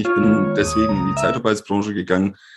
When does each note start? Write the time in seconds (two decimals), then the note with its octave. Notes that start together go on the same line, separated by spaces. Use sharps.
0.05 F4 C#5
0.22 D#3 G#3 B3
0.62 D#2 D#6
0.89 C#2 C#3 A#5
1.17 E5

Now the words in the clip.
Ich bin deswegen in die Zeitarbeitsbranche gegangen,